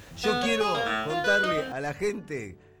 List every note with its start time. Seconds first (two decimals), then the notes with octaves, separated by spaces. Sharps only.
0.24 B3
0.43 C#5
0.60 G#4
0.74 A#3
0.86 A2
1.10 F4
1.24 B4
1.43 D#4
1.57 C4